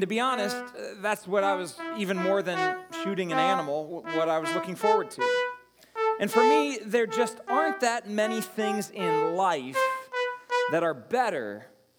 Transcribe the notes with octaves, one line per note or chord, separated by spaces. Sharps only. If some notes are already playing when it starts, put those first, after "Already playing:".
B3
D4
E4
E4
F#4
E4
C4
E4
E4
A4
B4
A4
A4
A4
G4
F#4
G4
A4
C5
B4
B4